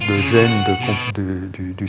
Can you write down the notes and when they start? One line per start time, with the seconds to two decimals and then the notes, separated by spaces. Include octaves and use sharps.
0.01 F4
0.16 C#3
0.31 F#4
0.45 F#5
0.80 B2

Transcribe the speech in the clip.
de gènes du,